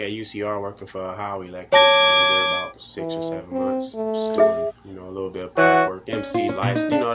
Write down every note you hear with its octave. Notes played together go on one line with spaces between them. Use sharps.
C#5 A5 D6 G#6 A#6
E3
C4
A3
G#4 E5
E3 F#4 C#5 F#5
C#4
F4
C#4
B2
D#4
D4